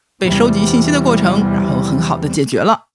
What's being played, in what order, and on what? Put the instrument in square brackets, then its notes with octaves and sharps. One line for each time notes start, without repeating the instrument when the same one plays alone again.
[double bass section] E2 C3 E3 G3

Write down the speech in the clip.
被收集信息的过程，然后很好的解决了。